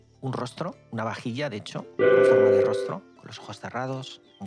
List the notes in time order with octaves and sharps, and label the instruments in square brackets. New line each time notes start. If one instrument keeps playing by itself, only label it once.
[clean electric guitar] G4 B4 C5